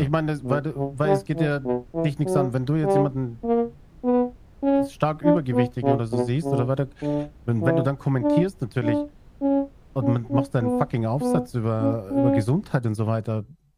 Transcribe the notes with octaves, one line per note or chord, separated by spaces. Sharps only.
B2
C#3
G3
E3
B2
E3
F#3
G3
A#3
B3
C#4
D4
B3
C#3
B2
C#3
D3
E3
D4
D4
C#4
C#4
C#4
B3
B3
C#4
C#4